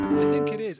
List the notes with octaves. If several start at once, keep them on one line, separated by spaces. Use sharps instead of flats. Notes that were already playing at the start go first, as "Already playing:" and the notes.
Already playing: G2
D3